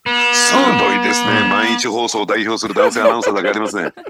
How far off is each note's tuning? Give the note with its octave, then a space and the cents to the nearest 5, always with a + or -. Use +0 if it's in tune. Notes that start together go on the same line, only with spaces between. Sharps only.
B3 -40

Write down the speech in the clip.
鋭いですね、うん毎日放送を代表する男性アナウンサーだけありますね。